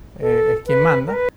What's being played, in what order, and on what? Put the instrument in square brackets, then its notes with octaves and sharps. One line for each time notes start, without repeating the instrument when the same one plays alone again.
[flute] A4
B4
A#4
B4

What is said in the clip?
eh, es quien manda